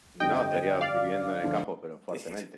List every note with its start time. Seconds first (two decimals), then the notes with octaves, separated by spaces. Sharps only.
0.20 G1 F2 D3 G3 D#5 G5
0.81 D5 F5
1.44 D3 F3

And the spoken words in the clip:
No, estaría viviendo en el campo, pero fuertemente.